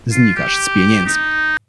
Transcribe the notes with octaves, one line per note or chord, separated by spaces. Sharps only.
F4
G4
D#4